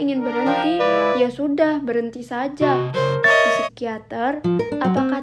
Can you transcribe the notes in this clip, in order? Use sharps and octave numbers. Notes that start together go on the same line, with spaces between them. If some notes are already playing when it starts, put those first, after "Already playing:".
D4 A#4
F3 G5
G#3 E4 B4 D5
C3 F#4 D#5
C#3 F#3 A#4 C5
C#5 D#5 E5 A6
F3
A#4
D4
F#3
C4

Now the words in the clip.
ingin berhenti, ya sudah, berhenti saja. Psikiater, apakah